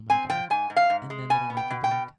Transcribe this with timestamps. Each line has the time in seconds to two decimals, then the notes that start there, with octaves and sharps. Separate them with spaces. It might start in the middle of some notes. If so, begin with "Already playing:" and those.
0.10 C4 G#5
0.30 F3 G5
0.50 G#2 G#5
0.70 G#2
0.76 F5
0.90 G#2
1.10 G#3
1.30 B2 G#5
1.50 B3
1.57 G5
1.70 B2
1.84 G5
1.91 B2